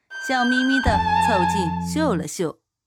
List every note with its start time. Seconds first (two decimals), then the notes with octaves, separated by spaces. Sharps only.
0.13 G6
0.86 F2 A5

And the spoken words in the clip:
笑眯眯的凑近嗅了嗅，